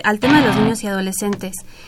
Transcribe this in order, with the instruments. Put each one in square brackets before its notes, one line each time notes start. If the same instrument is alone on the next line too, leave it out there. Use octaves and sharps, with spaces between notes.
[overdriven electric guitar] E2 C3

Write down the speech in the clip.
tema de los niños y adolescentes,